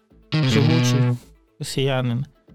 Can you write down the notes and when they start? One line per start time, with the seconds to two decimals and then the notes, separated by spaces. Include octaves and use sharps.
0.34 D#3
0.43 C3
0.52 A2
0.61 A#2
0.70 B2